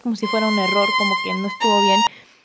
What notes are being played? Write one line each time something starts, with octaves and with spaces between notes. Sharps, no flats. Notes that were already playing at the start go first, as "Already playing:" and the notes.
C6
A#5